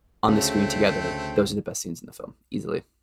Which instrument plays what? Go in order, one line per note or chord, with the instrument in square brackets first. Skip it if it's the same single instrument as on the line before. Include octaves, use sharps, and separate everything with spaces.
[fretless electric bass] D2 C#3 [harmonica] A3 C4